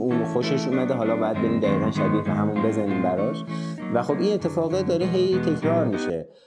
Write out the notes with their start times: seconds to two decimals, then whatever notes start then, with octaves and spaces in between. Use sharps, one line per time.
0.10 E3 A3 C#4 E4 A4
0.41 E3 A3 C#4 E4 A4
0.72 F#3 B3 D4
1.02 F#3 B3 D4
1.33 F#2 D#3 G#3 C4
1.64 F#2 D#3 G#3 C4
1.94 G#2 D#3 G#3 B3 D#4
2.25 G#2 D#3 G#3 B3 D#4
2.56 A2 F3 G#3 C4 F4
2.86 A2 F3 G#3 C4 F4
3.17 E3 A3 C#4
3.47 E3 A3 C#4
3.78 F#3 A#3 D#4
4.09 F#3 A#3 D#4
4.40 F#2 D3 F#3
4.70 F#2 D3 F#3
5.01 E2 B2 G#3 B3
5.31 E2 B2 G#3 B3
5.62 A#2 F#3 B3 D#4 G4
5.93 B3 D#4 G4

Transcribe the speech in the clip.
اون خوشش اومده. حالا باید بریم دقیقا شبیه به همون بزنیم براش. و خب این اتفاقه داره هی تکرار میشه.